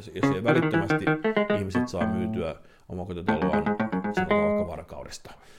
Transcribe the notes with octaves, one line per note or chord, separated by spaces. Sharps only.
C#3
D#3
E3
D#3
E3
D#3
D#3
A3
G#3
G#3
B2
A2
A2
F#2
G#2
G#2
A2
F#2
G#2
F#3
G#3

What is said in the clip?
jos ei välittömästi ihmiset saa myytyä omakotitaloaan sanotaan vaikka varkaudesta,